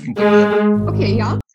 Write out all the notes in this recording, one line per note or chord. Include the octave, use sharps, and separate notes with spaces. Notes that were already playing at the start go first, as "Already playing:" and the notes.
G#3
G#1